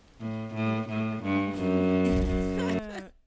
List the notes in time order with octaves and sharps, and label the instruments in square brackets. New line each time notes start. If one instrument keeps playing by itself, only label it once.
[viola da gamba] A2
A2
A2
G2
F#2
F#2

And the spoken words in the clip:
Ich, ich habe gar keine Ahnung. äh,